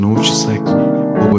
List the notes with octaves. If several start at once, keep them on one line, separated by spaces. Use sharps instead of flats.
C#3 E3 A3
C3 D#3 G3 A#3 D4
F#3 A3 D4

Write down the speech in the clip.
научи сайкло, много